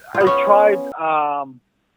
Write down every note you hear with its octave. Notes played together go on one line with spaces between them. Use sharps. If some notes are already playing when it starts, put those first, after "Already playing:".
F4
B3
C#4